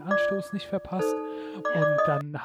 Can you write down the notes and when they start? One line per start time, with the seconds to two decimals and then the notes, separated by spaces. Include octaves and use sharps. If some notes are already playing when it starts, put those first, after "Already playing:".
Already playing: F4
0.11 D5 D6
0.99 D#4 A4 C5
1.65 D5 D6
1.82 D5 D6
1.98 D#5 D#6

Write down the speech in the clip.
Anstoß nicht verpasst. Ja. Und dann